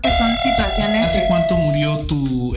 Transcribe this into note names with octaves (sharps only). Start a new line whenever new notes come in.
E5 F5